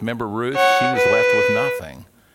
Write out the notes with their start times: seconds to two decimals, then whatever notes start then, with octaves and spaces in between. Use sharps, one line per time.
0.55 C#5 F#5
0.96 B4